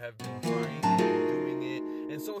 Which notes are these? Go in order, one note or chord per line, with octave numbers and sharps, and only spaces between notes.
G#2 B2
E3 A#3 F4 F#4
D#3
F#2 A2 C4 D4 A5 A#5
A3 D#4 F4 F#4 G#4 A#4